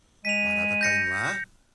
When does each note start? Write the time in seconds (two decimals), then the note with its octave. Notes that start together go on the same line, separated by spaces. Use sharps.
0.25 G#3 B6 D#7 F7
0.81 G6 A#6 C#7